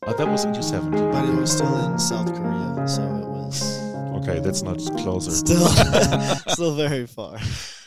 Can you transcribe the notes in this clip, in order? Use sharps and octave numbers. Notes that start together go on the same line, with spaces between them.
C5
A#4
G#4
G#3 G4
G#3
D#3
D#3
G#3 G#4
D#3
G#4
D#3
C5
D#3
C5
C#3 A#4
F3
A#3
F3
F3
A#3
C#3
C#3
G#3 C5
G#3
C#3
C#3
G#3 C5
G#3
C#3
C#3
D#3 C#5
G3
D#3
D#3
G4
A#3 F4
D#3
D#3
D#3
G#3 F4
C#3
C#3
G#3